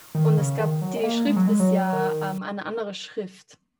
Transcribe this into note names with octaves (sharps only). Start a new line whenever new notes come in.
D#3
C#3
D#3
F#3
G#3
A#3
G#3
F#3
G#3
F#3
D#3